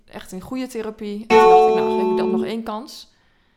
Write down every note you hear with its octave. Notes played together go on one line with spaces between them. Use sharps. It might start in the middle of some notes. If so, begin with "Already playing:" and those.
A3 F#4